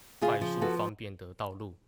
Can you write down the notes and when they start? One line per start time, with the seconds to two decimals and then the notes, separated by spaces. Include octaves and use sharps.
0.21 C#3 F4 G#4
0.41 F3
0.61 B3 F#4 A4